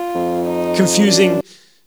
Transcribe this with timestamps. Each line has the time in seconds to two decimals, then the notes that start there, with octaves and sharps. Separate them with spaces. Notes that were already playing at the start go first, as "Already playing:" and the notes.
Already playing: F4
0.15 F2
0.46 D#4
1.06 F#2 D4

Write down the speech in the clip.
Confusing